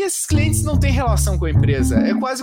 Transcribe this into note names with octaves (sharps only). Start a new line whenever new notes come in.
F1 A2
A#1 F2
C#2
F1 A2 C#3
D1 C4
A3 B3 C#4